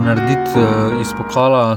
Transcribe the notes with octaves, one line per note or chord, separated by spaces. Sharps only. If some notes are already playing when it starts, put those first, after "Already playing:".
Already playing: D#2 C#3 F4
F#4
A#1 G#2 D#3 A#4
A#4